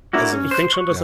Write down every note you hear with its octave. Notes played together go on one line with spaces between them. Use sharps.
A#3 D4 E4 F#4
C#4
C5 F#6
C#6 F#6